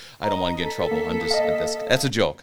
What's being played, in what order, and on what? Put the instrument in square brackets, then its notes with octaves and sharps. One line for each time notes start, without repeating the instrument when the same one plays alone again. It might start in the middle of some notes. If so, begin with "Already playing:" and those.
[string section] D#5 [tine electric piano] A#5
[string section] A4 B6
[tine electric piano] A#3
D#5 F5